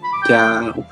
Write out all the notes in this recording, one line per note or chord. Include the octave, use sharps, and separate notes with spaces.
B5
D6
G5